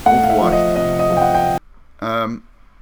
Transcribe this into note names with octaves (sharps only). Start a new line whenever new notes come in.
A3 F#5
F5
E5
F3
D#5
C3 D#5
D#5
F3
G5
F#5
G5